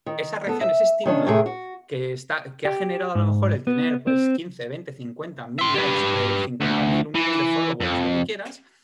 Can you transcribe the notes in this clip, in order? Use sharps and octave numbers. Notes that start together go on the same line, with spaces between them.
D#3
B3 A4
E5
D#3 C#4 D4
A2 C3 D#3 A3 G#4
F#4
G4
G#2
B3
C4
E5 C6
G4 B4
D2
E3
F2